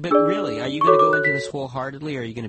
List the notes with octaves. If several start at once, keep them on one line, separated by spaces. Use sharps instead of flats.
D4 G#4 D5 E6
C#6
F#4 A4 C#5 D6
D6
F#6
B6